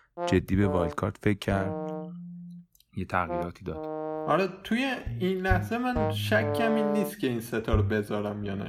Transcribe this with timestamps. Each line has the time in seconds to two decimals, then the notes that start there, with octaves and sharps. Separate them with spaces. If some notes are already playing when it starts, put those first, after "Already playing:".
0.18 F3
0.62 D3
1.51 D#3 F3
3.29 F3
3.73 D#3
5.06 A#2
5.51 G#2
5.95 G#2 D#3
6.40 D3
7.73 G2